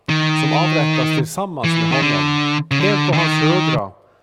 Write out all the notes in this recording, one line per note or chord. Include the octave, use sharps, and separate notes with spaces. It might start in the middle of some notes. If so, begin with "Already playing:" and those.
D#3
E3
D#3
D3
C#3
D3
D3
D#3